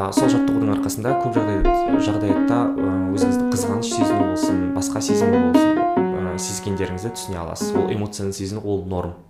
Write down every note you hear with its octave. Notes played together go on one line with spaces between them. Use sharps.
D#4
C#4
F4
D#4
F4
C#4
D#4
D#4
C#4
C#4
C#4
B3
B3
A#3
F4
D#4
F4
D#4
D#4
C#4
G#3
A#3
B3
D#4
F4
F#3
G#3
F#3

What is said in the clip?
сол жаттығудың арқасында көп жағдай, жағдаятта өзіңіздің қызғаныш сезіну болсын басқа сезімі болсын ә, сезгендеріңізді түсіне аласыз. Ол эмоцияны сезіну ол норм.